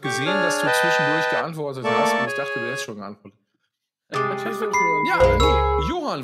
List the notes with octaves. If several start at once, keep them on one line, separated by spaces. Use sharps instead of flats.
G4 C#6
D4 G#4 C#5 F6
B4 D#5 G5 A5
A3 A#3 A4 D5 A5 C#6
G#4 C#5 G#5
C3 G#3 D6 D#6 A6
B5 C7
B1 F#2 G#3 A#3 C5
C#2 G#4 A#4 C#5 C#6 E6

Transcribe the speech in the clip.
gesehen, dass du zwischendurch geantwortet hast und ich dachte, du hättest schon geantwortet. Schieß los, Johann. Ja, nee. Johann,